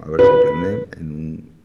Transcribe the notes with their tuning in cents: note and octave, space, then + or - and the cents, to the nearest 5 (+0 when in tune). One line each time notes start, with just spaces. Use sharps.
B4 -15